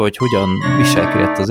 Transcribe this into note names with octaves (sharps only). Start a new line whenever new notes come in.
B5 C6
C3 D4 C#5 A#6
A3 D#4 D5